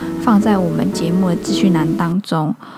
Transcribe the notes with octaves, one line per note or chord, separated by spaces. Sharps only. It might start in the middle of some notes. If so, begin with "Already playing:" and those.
Already playing: F#2 E3 B3
A2 G#3 D4 G#4
G#2 F#3 A3
C#3 E3 B3 E4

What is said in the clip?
放在我们节目的资讯栏当中。